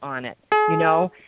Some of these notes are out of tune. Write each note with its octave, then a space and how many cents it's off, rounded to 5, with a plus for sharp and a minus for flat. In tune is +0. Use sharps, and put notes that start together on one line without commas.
G#4 +40